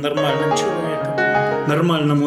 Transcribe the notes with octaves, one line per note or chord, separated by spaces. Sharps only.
D#4 C#5
A#4
D#3
A#4
A#3 G#4
D#3
D#4
C#3
G#3 F#4
C#3 G#4
D#4 A#4